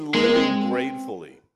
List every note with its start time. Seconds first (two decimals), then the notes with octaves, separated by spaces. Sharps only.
0.14 G#3 A#3
0.28 A#3
0.32 C4